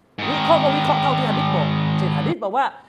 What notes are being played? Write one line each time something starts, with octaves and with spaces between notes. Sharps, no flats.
G#2 D#3